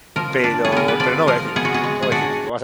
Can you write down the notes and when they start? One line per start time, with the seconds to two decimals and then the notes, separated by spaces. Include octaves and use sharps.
0.16 F3 A#4
0.44 D4
0.65 G#4
0.72 B3 A#4
0.88 B4
1.00 F3 D5
1.27 F3 A#4
1.56 B3 G#4
1.65 F#4
1.74 G#4
1.84 G#3
2.03 G#4
2.12 D4 F#4